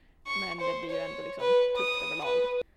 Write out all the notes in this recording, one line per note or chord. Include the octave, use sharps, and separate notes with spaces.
C#6
C5
C#5
B4
D#6
B4